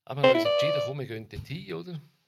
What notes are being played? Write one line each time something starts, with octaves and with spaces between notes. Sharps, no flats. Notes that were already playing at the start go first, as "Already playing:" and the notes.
C5
E4
D5